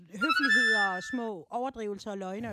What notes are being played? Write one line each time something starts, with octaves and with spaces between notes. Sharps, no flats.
F6
E6
F#6
G#6
A6